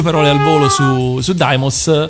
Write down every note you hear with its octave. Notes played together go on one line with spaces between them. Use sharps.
G#4
G#4
G4
F#4